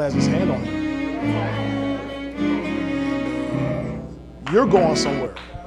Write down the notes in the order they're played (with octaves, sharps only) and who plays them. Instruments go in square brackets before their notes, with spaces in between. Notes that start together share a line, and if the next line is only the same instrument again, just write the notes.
[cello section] F#2 C#3 E3 G#3 B3
D4
C#4 D#4
A2 E3 G#3 D4
C#4
C#4
G#2 F3 G#3 D4
C#4 D#4
D2 C3 E3
D2 C#3 F#3 B3
E4 F#4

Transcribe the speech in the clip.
has His hand on him. And uh, you're going somewhere.